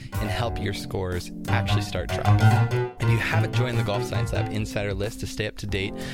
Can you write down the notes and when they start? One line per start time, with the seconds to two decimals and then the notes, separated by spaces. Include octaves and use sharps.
0.12 G2
0.25 F#2
1.48 G2
1.68 G#2
2.09 F#2
2.25 G#2
2.40 A2
2.51 B2
2.56 A#2
2.71 B2
3.02 A#2
3.33 A2
3.53 A#2
3.74 A#2
3.94 B2
4.14 A#2
4.35 A2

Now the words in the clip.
and help your scores actually start dropping. If you haven't joined the Golf Science Lab Insider list to stay up to date